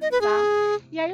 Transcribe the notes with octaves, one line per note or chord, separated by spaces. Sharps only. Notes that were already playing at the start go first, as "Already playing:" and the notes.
D#5
B4
G#4